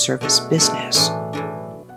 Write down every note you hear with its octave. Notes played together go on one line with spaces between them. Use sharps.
B2 A3 D4 A4
B2 A3 D4 A4
A2 E3 D4
A2 E3 D4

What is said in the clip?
service business.